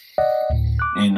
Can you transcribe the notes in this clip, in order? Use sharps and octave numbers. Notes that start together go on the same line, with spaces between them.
D5 D#5 F#5
D2 A2
D6 F#6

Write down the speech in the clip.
in